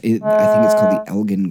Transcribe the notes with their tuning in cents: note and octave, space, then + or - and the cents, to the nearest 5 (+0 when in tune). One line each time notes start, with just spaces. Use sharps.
G#3 +45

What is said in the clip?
it, I think it's called the Elgin